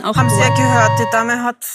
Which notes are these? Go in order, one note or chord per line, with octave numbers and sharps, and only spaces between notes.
A2 C3 D#3 C#5 A#5